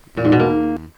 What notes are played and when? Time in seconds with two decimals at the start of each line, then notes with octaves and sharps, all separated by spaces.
0.17 A#2
0.25 G#2
0.32 B2
0.40 A#3